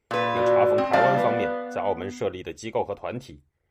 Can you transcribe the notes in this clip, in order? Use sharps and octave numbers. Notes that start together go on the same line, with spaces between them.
A#2 B4
F#4 D5
C4
G3 F4 G4 D5 F5 A5
B3 B4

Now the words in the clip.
并查封台湾方面在澳门设立的机构和团体。